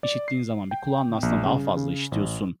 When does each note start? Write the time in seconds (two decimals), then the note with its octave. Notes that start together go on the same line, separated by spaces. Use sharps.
0.03 D5
0.28 C7
0.71 G5
1.23 A#1
1.46 C#3
1.77 C#3
2.12 A1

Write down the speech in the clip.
işittiğin zaman bir kulağın aslında hmm. daha fazla işitiyorsun.